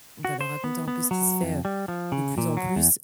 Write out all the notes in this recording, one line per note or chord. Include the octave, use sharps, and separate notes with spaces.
F#4
C5
B3
B3
F#3
F2
G3
F3
C#3
A#2
F#3
E2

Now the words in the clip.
on va leur raconter un peu ce qui se fait euh, de plus en plus.